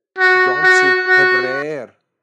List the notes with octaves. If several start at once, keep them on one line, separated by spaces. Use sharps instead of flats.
F#4
F#4
F#4